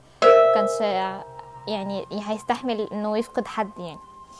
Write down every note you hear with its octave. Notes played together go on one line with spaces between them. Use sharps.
A#4 C5 D5 E5